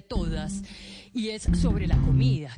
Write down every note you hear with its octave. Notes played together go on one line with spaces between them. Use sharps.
G3
F3
D#3
C3